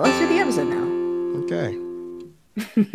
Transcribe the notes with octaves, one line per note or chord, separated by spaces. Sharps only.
F2 G4 A5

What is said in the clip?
let's do the episode now. Okay.